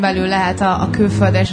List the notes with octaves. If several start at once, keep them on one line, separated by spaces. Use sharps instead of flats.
E2
F#2
E2 G#2
E2 G#2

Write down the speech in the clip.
belül lehet a, a külföld és